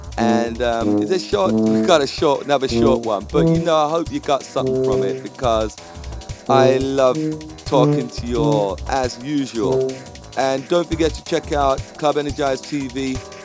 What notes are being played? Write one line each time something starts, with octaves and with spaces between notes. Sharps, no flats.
A2
G#2
A2
A#2
E3
C3
B2
D#3
D3
D3
C3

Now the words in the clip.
And um, is it short? We've got a short, another short one. But you know, I hope you got something from it because I love talking to you all as usual. And don't forget to check out Club Energize TV,